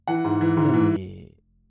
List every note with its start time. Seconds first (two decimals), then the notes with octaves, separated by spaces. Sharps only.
0.07 E3 F#5
0.25 G#2
0.41 E3
0.57 G#2
0.74 E3